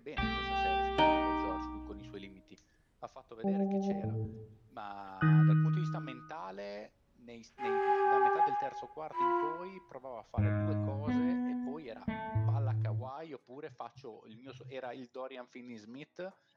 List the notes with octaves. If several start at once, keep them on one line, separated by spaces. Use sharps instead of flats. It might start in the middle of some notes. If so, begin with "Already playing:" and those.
B1 A3 G4
D#4 F#5 G5
G3
A2
D#3 D#6 F#6
G4 G#5
F4 B5
G#2
B3
A3
A2